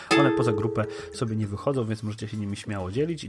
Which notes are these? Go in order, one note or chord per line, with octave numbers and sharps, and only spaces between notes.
E4 G#4 A4 A5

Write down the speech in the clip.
One poza grupę sobie nie wychodzą, więc możecie się nimi śmiało dzielić.